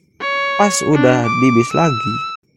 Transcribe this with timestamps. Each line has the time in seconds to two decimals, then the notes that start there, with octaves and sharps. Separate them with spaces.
0.21 C#5
0.94 D4
1.25 D6
1.73 E6